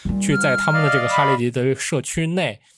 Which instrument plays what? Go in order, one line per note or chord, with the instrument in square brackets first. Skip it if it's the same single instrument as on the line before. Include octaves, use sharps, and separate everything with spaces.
[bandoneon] A#2 [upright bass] D#3 G3
[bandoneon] G#2 [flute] F6
[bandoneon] D5 D#5 F5
[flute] B5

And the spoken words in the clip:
去在他们的这个哈雷迪的社区内。